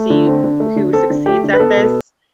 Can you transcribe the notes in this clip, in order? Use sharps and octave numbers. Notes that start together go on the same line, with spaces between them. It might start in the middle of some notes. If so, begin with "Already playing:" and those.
Already playing: A3
D3
C4
D3
A3
D3
C4 A4
D3
A3 G4
D3
B4
B3 A4
B2